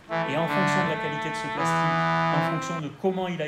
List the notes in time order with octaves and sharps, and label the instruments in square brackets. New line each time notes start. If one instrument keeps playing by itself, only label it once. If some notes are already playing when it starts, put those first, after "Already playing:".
[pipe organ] E3 [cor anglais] A3
[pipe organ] D3
[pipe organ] E3 [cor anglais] B3
[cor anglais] C4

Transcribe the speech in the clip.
Et en fonction de la qualité de ce plastique, en fonction de comment il a